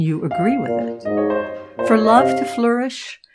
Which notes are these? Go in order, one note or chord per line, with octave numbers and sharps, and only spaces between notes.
F5
A#2
G#2 D#5
C#5
C5
A#2 C5
C#5
D#5
C3 F5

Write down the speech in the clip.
you agree with it. For love to flourish,